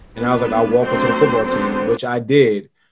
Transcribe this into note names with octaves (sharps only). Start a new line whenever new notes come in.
F3 A#3 B3 D4 B4
F#3 A3 C4 D4 C5
D3 F#3 B3 C4 D4 C5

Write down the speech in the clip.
And I was like, I'll walk onto the football team, which I did.